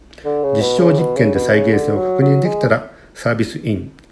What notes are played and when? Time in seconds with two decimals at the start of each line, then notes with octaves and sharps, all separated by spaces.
0.25 D3
0.43 C#3
0.61 B2
0.79 C#3
0.99 B2
1.17 C#3
1.35 B2
1.53 C#3
1.72 D3
1.96 F#3
2.21 F#3
2.45 G#3